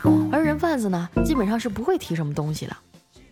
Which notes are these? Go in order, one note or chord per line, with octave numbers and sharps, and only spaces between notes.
A2 F#3 D#4
D#2 B6 C#7
G1 F3 A#3 E4 F6 E7
C6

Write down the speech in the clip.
而人贩子呢，基本上是不会提什么东西的。